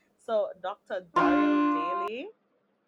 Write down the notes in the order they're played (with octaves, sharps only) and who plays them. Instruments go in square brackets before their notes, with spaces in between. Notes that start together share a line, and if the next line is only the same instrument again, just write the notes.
[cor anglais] D4 [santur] F4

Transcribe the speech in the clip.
So, Dr. Daryl Daley